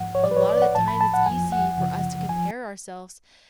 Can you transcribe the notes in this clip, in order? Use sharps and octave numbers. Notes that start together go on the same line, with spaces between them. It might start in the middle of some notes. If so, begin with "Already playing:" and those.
Already playing: G#2 F3 F#5
C#5
A2 F3 D5
B4
C#5
D5
F#5
A2 F3 A5
B5
A5
F#5
F2 F3 G#5
F#5
F#2 C#3 F3
F3 G#5